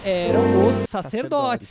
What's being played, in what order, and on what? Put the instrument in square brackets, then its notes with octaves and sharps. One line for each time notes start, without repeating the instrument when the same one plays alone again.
[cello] G2 [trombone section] F3 A3 [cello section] C4 [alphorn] A#4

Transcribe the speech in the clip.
eram os sacerdotes.